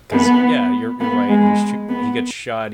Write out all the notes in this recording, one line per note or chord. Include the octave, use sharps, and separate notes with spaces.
B3
B3
G#3
B3